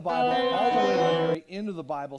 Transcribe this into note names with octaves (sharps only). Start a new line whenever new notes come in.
B3
C4
B3
D#4
C4
F#3
E3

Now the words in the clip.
Bible all the way to the very end of the Bible.